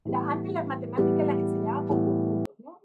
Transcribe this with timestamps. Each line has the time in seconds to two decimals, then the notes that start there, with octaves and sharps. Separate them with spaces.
0.05 A2 E3 G3 B3
0.98 A2 E3 G3 B3
1.90 A2 E3 G3 B3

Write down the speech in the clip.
antes las matemáticas las enseñaban con conjuntos, ¿no?